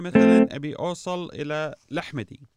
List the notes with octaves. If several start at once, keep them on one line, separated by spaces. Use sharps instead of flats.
A3 C4